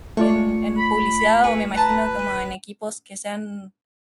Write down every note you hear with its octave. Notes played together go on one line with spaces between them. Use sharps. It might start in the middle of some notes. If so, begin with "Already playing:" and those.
A3 F4 C#5 D5
B5
G#4 B4 C#5
B4 A5 A#5
D#5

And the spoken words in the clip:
en, en publicidad o me imagino como en equipos que sean